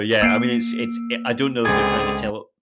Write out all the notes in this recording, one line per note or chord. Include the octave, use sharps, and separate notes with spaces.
A#3 E6 C7 D7
C#2 D3 C4 G#4 G#6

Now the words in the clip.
yeah, I mean, it's it's. I don't know if they're trying to tell